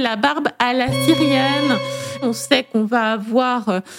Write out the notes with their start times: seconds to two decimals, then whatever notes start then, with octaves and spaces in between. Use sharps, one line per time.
0.88 C3 C5 C#5 C#6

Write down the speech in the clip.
la barbe à la syrienne. On sait qu'on va avoir euh,